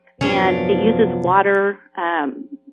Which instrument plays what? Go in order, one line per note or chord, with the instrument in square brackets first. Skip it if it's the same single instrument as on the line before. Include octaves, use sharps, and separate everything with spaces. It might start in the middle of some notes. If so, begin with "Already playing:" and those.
[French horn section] F#2 B3 [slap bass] C3 D#3 F#3 [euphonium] F3 [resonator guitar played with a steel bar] C#4 D4